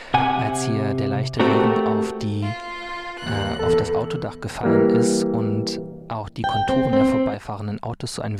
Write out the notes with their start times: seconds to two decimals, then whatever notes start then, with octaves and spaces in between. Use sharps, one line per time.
0.14 C3 F#5 G#5
1.40 A3 C4 F#4 G4 A#4
2.43 F4
3.20 D#2 F#6
3.59 E2 A4
4.63 E3 G3 A#3
6.44 G5
6.69 C4
6.93 C4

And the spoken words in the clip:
als hier der leichte Regen auf die äh, auf das Autodach gefallen ist und auch die Konturen der vorbeifahrenden Autos so ein